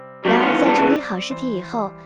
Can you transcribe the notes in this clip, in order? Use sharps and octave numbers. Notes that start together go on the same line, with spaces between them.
F#3 G3 A3 A#3 C4
D#3 E3 G3 B3 C#4 F4
A#2 G3 B3 D4
C#3 E3